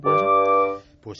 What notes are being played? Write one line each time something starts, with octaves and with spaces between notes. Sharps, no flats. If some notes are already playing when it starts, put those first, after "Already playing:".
G2 D6